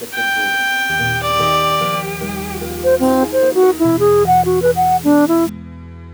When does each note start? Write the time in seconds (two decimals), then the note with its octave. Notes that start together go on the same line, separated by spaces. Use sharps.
0.14 G5
1.23 D5
2.84 C5
3.00 C4
3.33 C5
3.54 F#4
3.79 E4
3.99 G#4
4.27 F#5
4.45 F#4
4.62 B4
4.76 F#5
5.04 D4
5.28 E4